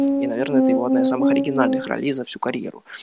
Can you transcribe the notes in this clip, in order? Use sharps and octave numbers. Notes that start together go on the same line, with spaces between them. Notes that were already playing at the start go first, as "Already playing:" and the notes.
Already playing: C#4
C4
C4
C#4
C4